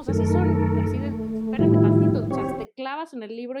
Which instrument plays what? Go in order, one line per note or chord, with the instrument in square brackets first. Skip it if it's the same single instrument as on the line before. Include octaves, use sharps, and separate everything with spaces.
[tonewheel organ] F#2 D#3 A3 A4 A#4
A3
A2 D#3 F3 G3 E4
C4 G4 C#5